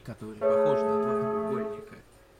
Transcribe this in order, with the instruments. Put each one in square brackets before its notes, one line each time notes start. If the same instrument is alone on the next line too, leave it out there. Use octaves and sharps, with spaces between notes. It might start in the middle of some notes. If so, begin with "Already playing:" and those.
[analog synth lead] A3 [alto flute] G#4 [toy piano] B4 C#5